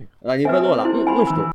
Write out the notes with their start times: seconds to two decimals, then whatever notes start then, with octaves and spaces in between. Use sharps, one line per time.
0.45 C4 B4 E5 G#5
0.85 E4 C6
1.07 G#5 B5 C6
1.27 E3 E6